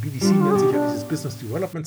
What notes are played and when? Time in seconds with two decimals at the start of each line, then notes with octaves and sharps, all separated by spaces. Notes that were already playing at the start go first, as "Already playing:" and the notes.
0.21 G3 D4 F4
0.32 G4
0.41 F4
0.50 G#4
0.55 B2 G4
0.72 D4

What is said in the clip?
BDC nennt sich ja dieses Business Development